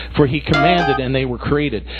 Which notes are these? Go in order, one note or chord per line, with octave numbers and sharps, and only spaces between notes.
E4 D#5 F5 D6
G#4 G5 D#6